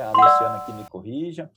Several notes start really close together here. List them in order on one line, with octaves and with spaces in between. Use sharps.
C6 F#5 E6 D5